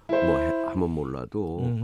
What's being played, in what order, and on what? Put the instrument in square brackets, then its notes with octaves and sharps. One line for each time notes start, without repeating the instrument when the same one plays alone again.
[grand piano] E4 C5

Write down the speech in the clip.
뭐 해, 하면 몰라도 음흠.